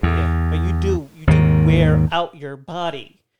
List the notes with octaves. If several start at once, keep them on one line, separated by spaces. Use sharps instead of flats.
E2
D#2 G#2 D#3